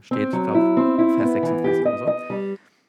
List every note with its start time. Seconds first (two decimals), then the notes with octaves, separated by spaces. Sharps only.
0.11 C4
0.33 F#3
0.54 E4
0.77 C4
0.99 E4
1.21 B3
1.43 E3
1.64 G4
1.85 D#5
2.07 D#5
2.30 G3